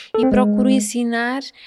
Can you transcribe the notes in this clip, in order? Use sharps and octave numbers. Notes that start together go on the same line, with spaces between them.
A4
C4
G#3